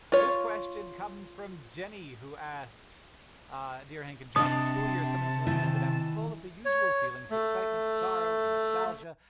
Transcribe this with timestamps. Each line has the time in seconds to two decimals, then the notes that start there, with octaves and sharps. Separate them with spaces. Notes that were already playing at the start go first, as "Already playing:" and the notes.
0.12 F4 C#5
4.36 C3 D4 D#5 A5 D#6
5.47 D#3 E3 E4
6.65 C#5
7.30 A3